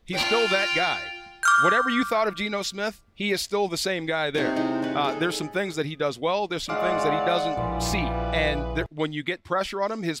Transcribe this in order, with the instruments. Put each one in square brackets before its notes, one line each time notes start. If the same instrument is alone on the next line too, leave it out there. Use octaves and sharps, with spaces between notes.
[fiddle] F4 G5
[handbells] D6 F6 G6
[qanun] C3 D#4 C5 C#5
G#3 D#4 E4 D#5
B4 C#5
G#4 A4
[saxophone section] D#2 E3 F#3 [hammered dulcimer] G#3 [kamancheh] D5 F#5 [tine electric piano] F5 D6
[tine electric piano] A#1 [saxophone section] B2 F3 G3 [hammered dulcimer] E3
[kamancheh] B4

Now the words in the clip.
He's still that guy. Whatever you thought of Geno Smith, he is still the same guy there. Uh, there's some things that he does well. There's some things that he doesn't see, and when you get pressure on him, his